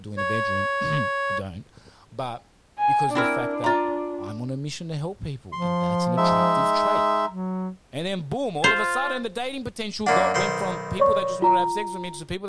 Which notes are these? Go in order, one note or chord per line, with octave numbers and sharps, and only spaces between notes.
C#5
G#5
C4 D4 E4 A#4
F4 A#5
F3 C6
G#3 D#4 E5
F#3
F4 C5
F#2 A#3 D4 F#5
B1 D#3 C5
C#5 D5 C#6
F4 A#5